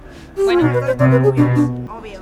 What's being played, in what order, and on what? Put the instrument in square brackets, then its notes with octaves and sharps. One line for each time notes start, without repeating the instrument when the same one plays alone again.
[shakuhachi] G4
F4
[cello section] B2 [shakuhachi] D#4
[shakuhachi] B4
C5
[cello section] C3 [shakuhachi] D5
[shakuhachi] B4
G#4
[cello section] B2 [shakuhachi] D4
[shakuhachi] D4